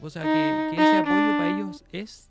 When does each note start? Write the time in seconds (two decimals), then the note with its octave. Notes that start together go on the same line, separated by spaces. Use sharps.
0.22 D#4
0.78 D#4
1.07 D4